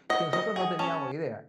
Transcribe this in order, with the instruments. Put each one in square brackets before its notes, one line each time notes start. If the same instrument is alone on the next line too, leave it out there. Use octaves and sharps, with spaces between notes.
[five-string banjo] D#5 [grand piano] F#5
[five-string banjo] D#5
[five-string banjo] G#4 [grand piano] F#5
[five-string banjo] C#4 [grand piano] A5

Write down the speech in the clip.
que nosotros no teníamos idea.